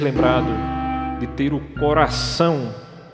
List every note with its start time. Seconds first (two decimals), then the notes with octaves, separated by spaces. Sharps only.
0.16 C#2 D#3 E3 C4
1.76 A1 B2 F6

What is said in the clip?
lembrado de ter o coração